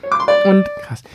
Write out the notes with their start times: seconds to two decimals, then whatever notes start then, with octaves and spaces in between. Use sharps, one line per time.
0.03 C#5
0.12 D6
0.20 C6
0.28 D5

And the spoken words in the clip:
Und Krass.